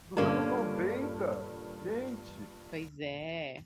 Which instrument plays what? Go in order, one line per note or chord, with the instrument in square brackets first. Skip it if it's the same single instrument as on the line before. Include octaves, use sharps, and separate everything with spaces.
[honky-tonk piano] G2 A#2 [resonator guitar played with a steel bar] D3 A#3 C#4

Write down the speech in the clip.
Dos anos 90. Gente, Pois é.